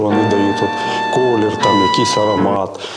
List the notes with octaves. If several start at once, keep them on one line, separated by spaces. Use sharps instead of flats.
A#2 G3 A#3 D#4 F#4 A5
A#2 G3 A#3 D#4 F#4
A#2 F#3 A3 B5
A#2 F#3 A3